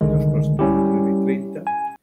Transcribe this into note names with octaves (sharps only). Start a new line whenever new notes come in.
C2 D3 D#3 G#3
G3 C#4 E4 G4
G#5